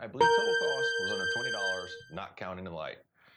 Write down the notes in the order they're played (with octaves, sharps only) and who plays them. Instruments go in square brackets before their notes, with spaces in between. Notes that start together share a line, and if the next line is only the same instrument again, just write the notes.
[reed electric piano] A#4 [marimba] A#5 [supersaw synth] G6